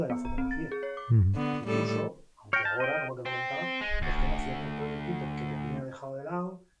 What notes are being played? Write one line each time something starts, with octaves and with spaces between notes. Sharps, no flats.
B3
A#5
C4
A6
G#4
C#5
D6
D3 B3
A2 G3 A4
C#5 G5 F6 G6 A#6
A5
D#5 G5
C4
G#3
D2